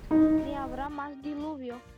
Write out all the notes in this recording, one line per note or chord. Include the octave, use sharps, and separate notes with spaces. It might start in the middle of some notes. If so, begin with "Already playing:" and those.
D#4